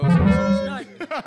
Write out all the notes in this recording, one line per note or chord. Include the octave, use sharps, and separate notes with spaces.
C#3
F3
E3
E2
G3